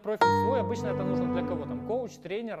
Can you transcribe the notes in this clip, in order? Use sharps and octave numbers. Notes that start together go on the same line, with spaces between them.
G2 A#4
F#1 D3 B3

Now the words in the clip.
профиль свой, обычно это нужно для кого? Там коуч, тренер,